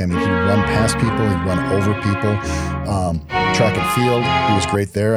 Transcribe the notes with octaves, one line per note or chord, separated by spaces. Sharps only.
A#3 C#4
C#2 C#3 F#3
G#3 C4
C2 C3 F3 C#4 F4
D#2 C#3 F#3
G#1 F#2 D#3 F#3 F#4 A#4
F4 G#4
F2 C3 F3 F4 G#4